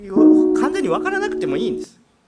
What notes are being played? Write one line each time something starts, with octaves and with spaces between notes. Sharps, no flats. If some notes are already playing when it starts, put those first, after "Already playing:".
A#3 D#4 F#4